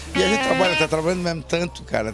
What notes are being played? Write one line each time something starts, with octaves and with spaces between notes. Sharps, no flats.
C#4
C4
D#4